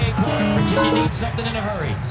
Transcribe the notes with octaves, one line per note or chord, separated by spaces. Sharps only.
D3 D#3 D4 D#4
G#3
E4
D#4 C#5 G#5 B5 C6 F#6
A#4 A#5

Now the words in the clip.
Virginia needs something in a hurry.